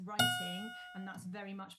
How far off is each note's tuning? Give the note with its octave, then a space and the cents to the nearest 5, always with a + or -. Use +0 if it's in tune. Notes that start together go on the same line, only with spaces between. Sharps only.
F#5 -40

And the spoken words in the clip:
writing, and that's very much